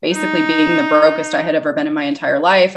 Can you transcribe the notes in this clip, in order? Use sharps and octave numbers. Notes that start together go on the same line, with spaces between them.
D#4